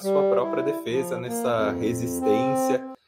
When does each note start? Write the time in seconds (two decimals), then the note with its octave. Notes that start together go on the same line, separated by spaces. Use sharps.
0.01 G3
0.42 E4
0.90 F3
1.27 A#3
1.57 F2
2.21 C4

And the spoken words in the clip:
sua própria defesa, nessa resistência,